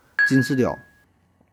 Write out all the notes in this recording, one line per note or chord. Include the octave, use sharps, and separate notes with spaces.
G#6